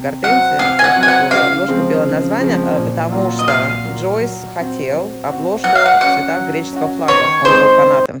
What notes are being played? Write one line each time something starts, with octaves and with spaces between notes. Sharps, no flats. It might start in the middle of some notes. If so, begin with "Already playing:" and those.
Already playing: C3
F#3 C4 F#4 F#5
C3 F5
G#5
F#5
F#3 C4 F#4
G#5
F#5
C#3 F5
F3 G#3 C4
C#3
F3 G#3 C4
A#2
F#3 A#3 F4
D#5
A#2 F5
F#3 A#3 F4
F#3
C4 F#4
F#3
C4 F#4
F#3 F#5
F5
F#5
C#4 F#4 F#5
F#3
C#4 F#4
D#3 C#5
G#3 C4 D#4 G#4 C5
D#3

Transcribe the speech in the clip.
гортензии, а просто голубая обложка, белое название, э, потому что Джойс хотел обложку в цветах греческого флага. Он был фанатом